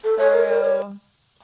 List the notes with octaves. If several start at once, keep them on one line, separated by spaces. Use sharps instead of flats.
A4
C#5
A#4
A#4
C#5